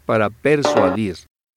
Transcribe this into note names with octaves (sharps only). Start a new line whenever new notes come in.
D3
C#3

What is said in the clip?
para persuadir,